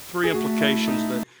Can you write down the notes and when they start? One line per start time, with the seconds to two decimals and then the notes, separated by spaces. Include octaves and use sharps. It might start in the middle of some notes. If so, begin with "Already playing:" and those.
0.24 G#4
0.34 A3 F#4
0.61 E4
0.88 D#4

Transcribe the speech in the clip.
Three implications that